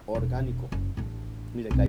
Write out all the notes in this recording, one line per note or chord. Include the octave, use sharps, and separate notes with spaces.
E1
F#1
A1 D4
B1 C4